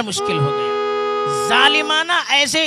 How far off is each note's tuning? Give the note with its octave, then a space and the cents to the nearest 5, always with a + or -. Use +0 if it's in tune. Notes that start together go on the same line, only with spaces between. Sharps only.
B3 +0 G#4 +0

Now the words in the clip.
مشکل ہو گیا۔ ظالمانہ ایسے